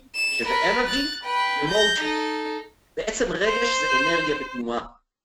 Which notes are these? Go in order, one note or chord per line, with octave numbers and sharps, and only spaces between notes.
E7
A#4 B4
F#6 A6
B4 G5
G6 A#6
D#4 A4
C5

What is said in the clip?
שזה energy, ו-motion. בעצם רגש זה אנרגיה בתנועה.